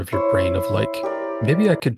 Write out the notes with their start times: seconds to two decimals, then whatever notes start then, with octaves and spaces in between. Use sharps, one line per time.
0.12 E4 C5 C#5
1.03 G4 A#4 D5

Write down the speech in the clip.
of your brain of like, maybe I could